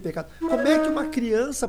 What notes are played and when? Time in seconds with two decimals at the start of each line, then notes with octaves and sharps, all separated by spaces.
0.41 E4
0.49 E5
0.58 C#5
0.66 D#4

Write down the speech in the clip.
pecado. Como é que uma criança